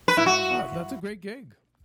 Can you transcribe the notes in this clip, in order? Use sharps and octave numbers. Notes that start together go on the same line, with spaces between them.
B4
E4
F#4